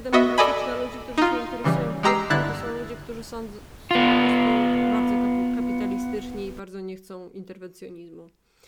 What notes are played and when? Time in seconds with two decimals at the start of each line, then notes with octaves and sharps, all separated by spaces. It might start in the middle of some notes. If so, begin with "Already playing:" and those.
0.13 B3 F#4 D#5 E5
0.38 A4 D5 D#5 G#5 B5
1.18 D#4 F4
1.64 C#3 E3 G3
2.03 G#3 G4 A#5 E6 C7
2.30 G1 D3 E4 F#6 A6
3.91 B3 F4